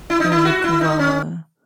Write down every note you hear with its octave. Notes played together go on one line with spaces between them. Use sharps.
E4
D#4
E4
F#4
E4
D#4
C#4